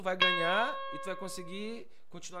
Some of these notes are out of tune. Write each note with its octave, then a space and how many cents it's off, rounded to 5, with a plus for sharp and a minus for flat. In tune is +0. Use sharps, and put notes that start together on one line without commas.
C#5 -30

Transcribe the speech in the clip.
vai ganhar e tu vai conseguir continuar